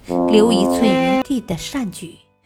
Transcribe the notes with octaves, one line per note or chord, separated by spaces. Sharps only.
F2
F2
C4